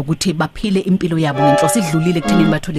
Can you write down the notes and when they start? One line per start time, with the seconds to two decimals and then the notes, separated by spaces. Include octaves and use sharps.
1.34 G4 D5 E5 G#5
1.72 F5
2.22 G#3 B3 D#4 C#5 F5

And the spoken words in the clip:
ukuthi baphile impilo yabo ngenhloso idlulile ekuthenini bathole